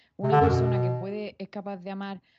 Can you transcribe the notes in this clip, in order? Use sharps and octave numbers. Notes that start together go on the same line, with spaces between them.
C3
D3
F#2
B2